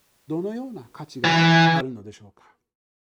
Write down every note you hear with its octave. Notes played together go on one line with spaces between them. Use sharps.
E3